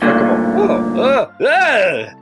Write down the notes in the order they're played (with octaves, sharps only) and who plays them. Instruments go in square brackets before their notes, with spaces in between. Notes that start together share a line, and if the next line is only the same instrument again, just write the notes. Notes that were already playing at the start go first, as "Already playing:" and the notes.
[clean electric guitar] D2 G2 A#2 D3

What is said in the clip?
fue como, oh, oh, ah".